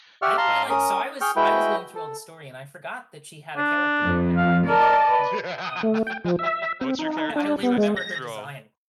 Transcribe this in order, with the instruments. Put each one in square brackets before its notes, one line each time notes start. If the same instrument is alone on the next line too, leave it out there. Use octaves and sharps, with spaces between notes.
[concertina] G4 D5 E5 F#5 C#6 F6
F5 A5 A#5 C6
C#4 A#4 D#6
G#4 G5 C#6 F6
G#3 E4 F#4 B4 G5
A4
[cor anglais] D4
[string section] F2
[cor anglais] F5
[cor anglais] A#4 [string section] D5 D#5 [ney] A5
[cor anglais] B4
[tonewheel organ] D#6
A3
G5
F3
E5
C4
D#4
D4
B3
G#3
A#6